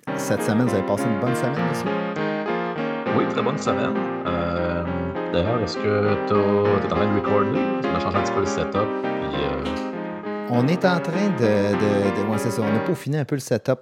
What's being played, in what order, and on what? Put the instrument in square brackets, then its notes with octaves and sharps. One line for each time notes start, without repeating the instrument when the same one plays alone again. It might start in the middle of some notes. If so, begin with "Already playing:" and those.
[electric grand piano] C3 D#3 G3 C#4
F3 A#3 D#4 G#4
G3 C4 F4
C#3 G#3 C#4 F4
D#3 A#3 F4
A#2 F3 A#3
F3 G#3 C#4 G#4
D#3 G#3 D#4
F3 A#3 F4 G#4
D#3 A#3 C#4
A#2 F3 G#3 C4 G4
A#2 G#3 C4
C3 G3 C4
A#2 F3 C4 G4
C#3 G#3 C4 F4 G#4
G3 C4 D#4
C3 G3 C#4
F3 C4 D#4 G#4
F3 A#3 D#4 G4
G#3 C4 G4
D#3 G3 C4 G4
G#3 D#4 G#4
A#2 F3 G#3
G3 C4 F4 G#4
G3 C4 G4
F3 C4 G4
G#3 C#4 F4 G#4
A#2 G3 C#4 F4
G#3 C#4 G4
G3 C4 D#4 G4
C3 G3 A#3 D#4 G4
D#3 G3 C4 F4
G#3 C4 D#4 G4
F3 G#3 D#4
G#3 D#4 G#4
C3 F3 A#3 D#4
C#3 G3 C#4
F3 G#3 D#4
G3 A#3 D#4
C3 F3 C4 G4
G3 A#3 F4
G3 C#4 G#4
D#3 G3 C#4